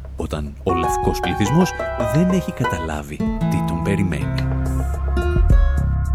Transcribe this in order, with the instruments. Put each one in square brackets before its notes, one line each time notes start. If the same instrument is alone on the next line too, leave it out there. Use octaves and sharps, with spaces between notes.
[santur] F#4
G#5
G5
B4
G5
E5
D#5
C5
B4
[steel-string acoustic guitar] A3
E3
C3
F4
C#5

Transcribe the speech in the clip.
όταν ο λευκός πληθυσμός δεν έχει καταλάβει τι τον περιμένει.